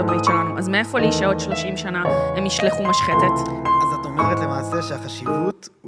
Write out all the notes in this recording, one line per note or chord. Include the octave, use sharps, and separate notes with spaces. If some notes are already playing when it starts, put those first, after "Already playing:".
Already playing: G#2 E3 A3
D#6
C#6
E2 D#3 A3 D#5
E5
E2 C#3 G#3 C#5
D#5
C6
C#2 C3 E3 A3 C6
C6
G#2 E3 G#3 C#6
D#6
D#3 G#3 D#6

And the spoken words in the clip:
הברית שלנו. אז מאיפה לי שעוד 30 שנה הם ישלחו משחטת? אז את אומרת למעשה שהחשיבות